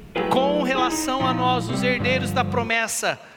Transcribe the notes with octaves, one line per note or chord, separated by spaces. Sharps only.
F#3 A3 E4 G4 G#4 B4
E4 G#4
D#4
A#2 F3 D#4 E4
C3 G3
G2 D3 F3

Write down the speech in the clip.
com relação a nós, os herdeiros da promessa,